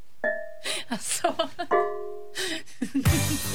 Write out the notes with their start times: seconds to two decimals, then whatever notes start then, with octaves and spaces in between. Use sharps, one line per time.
0.24 D#5 E5
1.71 F#4 G#4 D#5 F5 C6